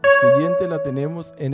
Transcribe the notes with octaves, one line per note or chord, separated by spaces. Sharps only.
C#5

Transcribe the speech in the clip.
Los creyentes la tenemos en